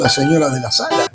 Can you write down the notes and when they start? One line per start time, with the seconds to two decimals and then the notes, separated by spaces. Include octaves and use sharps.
0.05 G5 F#6
0.90 E4 G4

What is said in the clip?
la señora de las alas,